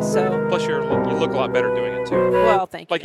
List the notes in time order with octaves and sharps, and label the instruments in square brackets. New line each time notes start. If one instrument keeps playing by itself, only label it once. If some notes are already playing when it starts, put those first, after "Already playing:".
Already playing: [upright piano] F2 C3 D#3 G#3 B3
[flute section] A4
A#4
[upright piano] C2 B2 G3 C4
[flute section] B4
[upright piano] B2 F#3 B3 [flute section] C5
[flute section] B4 C#5